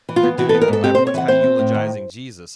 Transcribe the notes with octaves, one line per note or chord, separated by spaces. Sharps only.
E3
F4
B3
E3 F#4
B3 A4
A#4
G#2 A4
C4 G4
C4 C5
C#5
E3 F#5
C4 C5
C4
A2
D#3